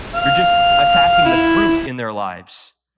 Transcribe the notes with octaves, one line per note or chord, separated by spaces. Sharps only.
F5
E4